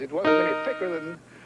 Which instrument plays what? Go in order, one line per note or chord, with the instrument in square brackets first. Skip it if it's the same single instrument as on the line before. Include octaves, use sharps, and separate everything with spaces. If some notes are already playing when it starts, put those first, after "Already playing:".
[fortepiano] D#4 A#4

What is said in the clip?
It wasn't any thicker than